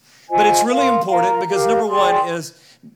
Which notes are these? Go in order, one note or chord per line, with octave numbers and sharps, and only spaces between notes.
F4 C5 D#5 G#5
A#4 F5 C6
F4 A#4 F5 A#5
G4 A#4 F5
G#4 D5 G5 C6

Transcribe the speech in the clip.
But it's really important because number one is